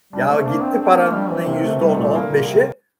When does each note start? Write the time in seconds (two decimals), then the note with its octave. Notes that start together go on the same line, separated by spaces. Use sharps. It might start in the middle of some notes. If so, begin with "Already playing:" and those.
0.13 G3 D4
0.29 A3 C4
0.46 A#3 D4
0.63 C4
0.80 C4
0.97 A#3
1.14 G3 D4
1.30 E3 C4
1.47 C3 A#3
1.64 C3 A3
1.81 C3 G3
1.97 A#2 A3
2.15 A#3
2.31 A#2
2.42 D3
2.48 C3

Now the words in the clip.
ya gitti paranın yüzde onu on beşi